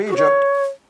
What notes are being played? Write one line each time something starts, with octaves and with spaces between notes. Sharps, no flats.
G#4
F#4
C#5